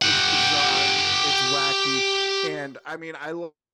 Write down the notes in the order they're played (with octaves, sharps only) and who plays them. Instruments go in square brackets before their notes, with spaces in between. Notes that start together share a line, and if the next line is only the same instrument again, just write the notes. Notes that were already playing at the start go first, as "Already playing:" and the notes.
[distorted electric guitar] G4 F#5